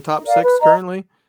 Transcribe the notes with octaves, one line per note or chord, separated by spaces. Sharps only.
D#4
A#4 D5 F5
B4
D#5 A#5